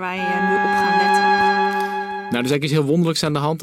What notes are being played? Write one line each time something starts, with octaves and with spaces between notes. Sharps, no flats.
G3 G#5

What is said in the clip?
wij uh, nu op gaan letten? Nou, er is eigenlijk iets heel wonderlijks aan de hand.